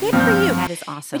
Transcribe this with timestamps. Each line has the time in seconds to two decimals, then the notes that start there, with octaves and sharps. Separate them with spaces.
0.13 G2 F3 C4 F6
0.20 G6
0.28 F6